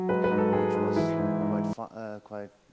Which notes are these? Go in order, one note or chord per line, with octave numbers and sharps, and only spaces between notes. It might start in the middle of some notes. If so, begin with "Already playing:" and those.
Already playing: F#3
G#3 B4
B4
G#2
A4
G#3 G#4
G#2
E3 E4
G#2
G#2